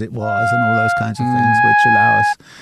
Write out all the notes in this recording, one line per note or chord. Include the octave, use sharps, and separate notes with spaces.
F5
G#5